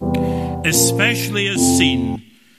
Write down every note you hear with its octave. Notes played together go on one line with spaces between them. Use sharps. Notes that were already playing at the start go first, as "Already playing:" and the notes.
Already playing: E2 C3 E3 G3 C4
A#2 F3 A#3 C#4
F2 C3 F3